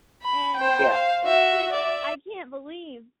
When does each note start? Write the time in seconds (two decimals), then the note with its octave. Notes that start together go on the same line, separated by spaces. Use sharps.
0.23 B5
0.57 C5 G5
0.93 F5
1.24 F#4 E5
1.73 D5 E5